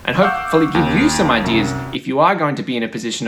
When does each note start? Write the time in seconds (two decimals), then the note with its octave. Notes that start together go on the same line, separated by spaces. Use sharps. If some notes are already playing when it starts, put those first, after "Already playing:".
0.22 F5 F#5 C#6 D6 E6 G6
0.75 D#2
1.44 C2 F#2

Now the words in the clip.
And hopefully, give you some ideas if you are going to be in a position